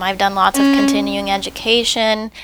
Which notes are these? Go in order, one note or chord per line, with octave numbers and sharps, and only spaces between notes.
C#4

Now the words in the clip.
I've done lots of continuing education.